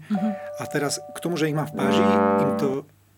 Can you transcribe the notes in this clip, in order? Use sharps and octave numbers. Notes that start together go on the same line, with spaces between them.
D5 F#5
G2 A3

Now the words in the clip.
Uh-huh. A teraz k tomu, že ich mám v paži, im to